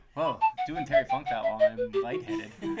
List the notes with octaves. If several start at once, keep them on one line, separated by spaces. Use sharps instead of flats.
B5
A5
F#5
F#5
E5
G5
F#5
E5
D#5
B4
G4
F#4
E4
E4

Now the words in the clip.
Whoa, doing Terry Funk that long, I'm lightheaded.